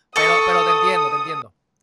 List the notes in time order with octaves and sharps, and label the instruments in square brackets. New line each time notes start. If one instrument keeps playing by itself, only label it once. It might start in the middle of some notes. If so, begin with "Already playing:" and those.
[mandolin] A4 C#6 [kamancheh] D#6